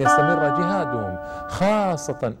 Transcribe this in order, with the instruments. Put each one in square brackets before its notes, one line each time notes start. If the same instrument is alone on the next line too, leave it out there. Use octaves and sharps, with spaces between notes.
[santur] D4 D5 F#5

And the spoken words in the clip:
يستمر جهادهم خاصة